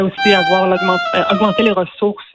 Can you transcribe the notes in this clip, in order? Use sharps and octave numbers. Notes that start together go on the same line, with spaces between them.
G5
F5
E5
D#5